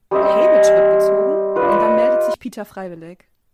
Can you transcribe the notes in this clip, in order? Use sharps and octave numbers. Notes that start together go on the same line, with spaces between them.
G3 C4 D#5 E5
F4 B4 D5 D#5